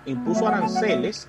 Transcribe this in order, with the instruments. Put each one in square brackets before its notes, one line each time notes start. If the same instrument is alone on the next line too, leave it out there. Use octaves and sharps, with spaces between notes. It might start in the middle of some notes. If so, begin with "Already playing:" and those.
[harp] B3
A3
[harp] F#3 [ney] E5
[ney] F#5
A5
F#5
E5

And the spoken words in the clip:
impuso aranceles